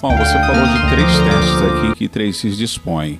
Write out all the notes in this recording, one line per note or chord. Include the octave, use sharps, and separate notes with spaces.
D2 G5
F5
G5
D3
G5
D2 D#6
A#3 F6
D#6
A#3
C6
D2 A#5
F3 D6
C6
D3
A#5
D3 D6
F3 D6
F3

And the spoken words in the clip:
Bom, você falou de três testes aqui que Tracy dispõe.